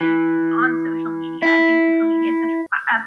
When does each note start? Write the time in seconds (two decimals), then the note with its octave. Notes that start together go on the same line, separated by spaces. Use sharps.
0.01 E3
1.42 E4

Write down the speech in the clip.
is on social media. I think social media is such a